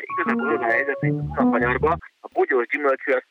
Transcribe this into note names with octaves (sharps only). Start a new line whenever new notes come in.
C#6
A#3
F6
F4
C#5
D3
D2
B3
C#2
D#2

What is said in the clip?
Igazából az a helyzet, hogy a Dunakanyarba a bogyós gyümölcsű